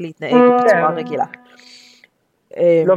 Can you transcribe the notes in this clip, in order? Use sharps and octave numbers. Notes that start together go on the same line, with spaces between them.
B3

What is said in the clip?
להתנהג בצורה כן. רגילה. לא